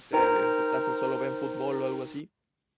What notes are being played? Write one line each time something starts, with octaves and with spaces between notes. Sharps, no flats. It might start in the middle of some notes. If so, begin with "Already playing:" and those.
D#4 A#4 C5 G5 A#5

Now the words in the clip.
te en tu casa solo ven fútbol o algo así,